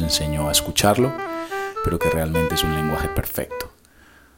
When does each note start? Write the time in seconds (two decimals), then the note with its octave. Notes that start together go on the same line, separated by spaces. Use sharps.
0.02 D4
1.01 E4
1.18 G4
1.26 E4
1.51 G4
1.76 A4
2.01 B4
2.35 B4
2.50 G4
3.51 B4